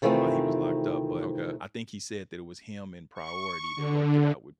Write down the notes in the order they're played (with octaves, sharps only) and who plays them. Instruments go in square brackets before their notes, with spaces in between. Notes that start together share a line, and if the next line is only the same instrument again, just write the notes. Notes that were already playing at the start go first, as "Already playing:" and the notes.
[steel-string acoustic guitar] C3 D#3 E3 A3 C4 F4
[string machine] C#6
D3